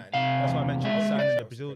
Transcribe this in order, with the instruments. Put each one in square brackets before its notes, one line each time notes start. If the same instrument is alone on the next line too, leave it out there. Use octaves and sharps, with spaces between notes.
[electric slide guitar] C3 F5
E2
G#3 E5
D5